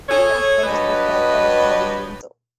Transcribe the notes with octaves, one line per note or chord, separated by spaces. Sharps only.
G#4 A4 C#5
G2 F#3 B4 D#5